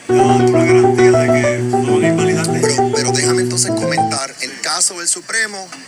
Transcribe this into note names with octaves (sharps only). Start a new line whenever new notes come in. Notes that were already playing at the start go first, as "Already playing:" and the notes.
B2 F#4
G4
B2
G4
B2 F#4
B2 E4
B2 F#4
B2 G4
B2 F#4
B2 E5
B2 E5
B2 D5
B2
B2 G4
A2 F#4
E3 E4
A2 F#4
E3
B2 G4
B2 A4
B2 G4
B2 A4
B2 G4
B2 F#4
B2
B2
A2 E4
E3 C5
A2 G5